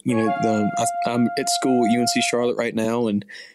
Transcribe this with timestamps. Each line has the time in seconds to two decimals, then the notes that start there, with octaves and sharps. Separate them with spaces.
0.09 C#5 G#5
0.26 F5